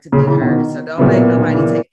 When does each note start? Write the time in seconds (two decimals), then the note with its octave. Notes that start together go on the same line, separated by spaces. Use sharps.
0.12 A#2 C#3
0.27 C#3 E3
0.41 B2 D#3
0.98 A#2 C#3 E3 F#3 B3 E4 A#4
1.18 B2
1.36 B2 D#3
1.55 C#3 E3